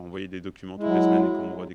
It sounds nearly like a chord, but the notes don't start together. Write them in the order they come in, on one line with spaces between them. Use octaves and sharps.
G#3 E4 F#3